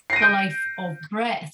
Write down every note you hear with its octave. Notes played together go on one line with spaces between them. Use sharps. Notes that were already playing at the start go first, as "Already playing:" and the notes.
G6 A#6 C7 D7 D#7